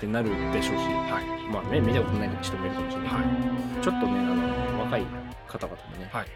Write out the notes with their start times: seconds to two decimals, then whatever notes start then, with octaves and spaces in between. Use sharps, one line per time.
0.22 C2 C3 E3 E4
1.63 G1 F#2 E3 B3
2.32 C4
3.02 C2 B2
3.73 B3
4.43 C2 B2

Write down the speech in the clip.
てなるでしょうし、はい。まあね、見たことない人もいるかもしれないけど、はい。ちょっとね、あの、若い方々もね、はい。